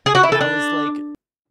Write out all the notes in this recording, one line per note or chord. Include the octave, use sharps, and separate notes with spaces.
G#4
F#4
E4
A4
D4